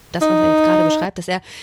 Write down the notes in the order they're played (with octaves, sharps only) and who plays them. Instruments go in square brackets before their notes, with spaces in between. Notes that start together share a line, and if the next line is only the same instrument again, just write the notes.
[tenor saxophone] D#4